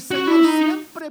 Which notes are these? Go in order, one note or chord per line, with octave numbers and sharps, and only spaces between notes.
F#4
E4
D#4